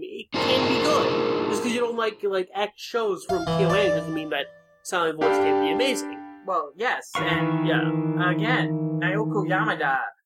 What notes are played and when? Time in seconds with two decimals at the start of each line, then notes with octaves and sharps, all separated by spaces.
0.34 D4 D#4 F4 G#4 A#4 C5
3.29 F5
3.47 E3
3.70 D5
5.21 D4 G4 A4 F5 G5 B5
7.15 D#3 E3 B4 F5 C#6